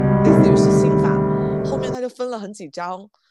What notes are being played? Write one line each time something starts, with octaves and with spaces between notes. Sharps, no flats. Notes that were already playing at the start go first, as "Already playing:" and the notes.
Already playing: C#2 B2 G3
D2 C3 D#3 G3